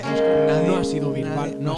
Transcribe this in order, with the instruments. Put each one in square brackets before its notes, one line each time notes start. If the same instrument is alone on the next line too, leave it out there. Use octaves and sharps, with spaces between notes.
[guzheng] G#3 A#3 C#4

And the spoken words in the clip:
en el Oscar nadie- no ha sido nadie- no. no.